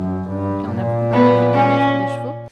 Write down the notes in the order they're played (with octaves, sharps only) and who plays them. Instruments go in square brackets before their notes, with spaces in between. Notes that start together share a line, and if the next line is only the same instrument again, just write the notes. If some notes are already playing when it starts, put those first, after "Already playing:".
Already playing: [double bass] F#2
G2
A#2
[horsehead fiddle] B3
C#4